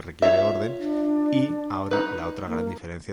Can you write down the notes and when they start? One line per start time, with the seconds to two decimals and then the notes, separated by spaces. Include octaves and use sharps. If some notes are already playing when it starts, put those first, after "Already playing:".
0.22 F4 C#5 E5
0.78 D4
1.91 D#4 B4
2.47 A#3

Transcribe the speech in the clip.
requiere orden. Y ahora la otra gran diferencia